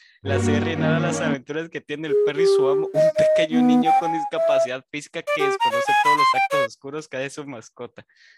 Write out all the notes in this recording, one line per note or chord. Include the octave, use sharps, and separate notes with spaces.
G2 A#3 F#4
D#3 A#3 C#4
G#4
G4
D#5
D#5
B3
G5
G#5
E5
D5
G4
A#5
C#5
G#5
B5
C6
G5
C#5